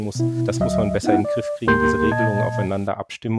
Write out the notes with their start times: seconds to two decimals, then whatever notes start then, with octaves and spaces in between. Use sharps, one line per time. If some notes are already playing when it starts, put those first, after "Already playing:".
0.15 B2 E4
0.59 D2 F#3 D#5 E5
1.03 B3 D#4 E4 F#5
1.25 D5
1.67 D2 A#3 G4 A#4 C6 G6
2.12 A#2 D#5 A5 G#6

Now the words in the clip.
muss, das muss man besser in den Griff kriegen, diese Regelungen aufeinander abstimmen.